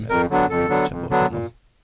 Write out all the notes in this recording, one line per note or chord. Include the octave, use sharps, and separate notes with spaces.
F2 A#4
D3 F#3 B3 D4
F2 A4
D3 F#3 B3 D4
F2
D3 F#3 B3 D4
A#2